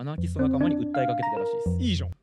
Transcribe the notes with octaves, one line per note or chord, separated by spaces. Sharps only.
F2
C4
D4
F5
A#5
A#4
F2